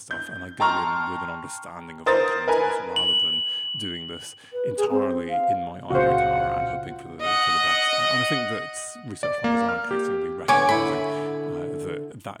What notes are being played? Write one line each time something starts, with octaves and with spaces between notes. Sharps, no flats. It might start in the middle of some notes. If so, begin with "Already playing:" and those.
G6
G5 A5 A#5 C6 C#6 F6
A#4 C5 D#6 A6
A#4 B4 G#5
F#7
B4
G#4
C4
F5
C#2 A#2 C#3 F4 F#4 C5 F#5
D#5 F#5
D5
A#3
F6
G4
D3 B3 C#5 G#5 D6
D3 E4 B5